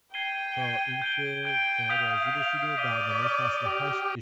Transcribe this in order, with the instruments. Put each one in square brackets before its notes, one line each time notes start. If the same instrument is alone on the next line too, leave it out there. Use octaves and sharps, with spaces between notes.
[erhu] G5 [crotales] G#6 C7 D#7 G7
[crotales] G#6 C7 D#7 G7
G6 D7 G7
[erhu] G5 [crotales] G6 D7 G7
[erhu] F5 [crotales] D#6 G6 B6 F7
[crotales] D#6 G6 B6 F7
[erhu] D5 [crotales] D6 F6 B6 D#7 G7
[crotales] D6 F6 B6 D#7 G7
[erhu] G4 [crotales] G6 D7 F7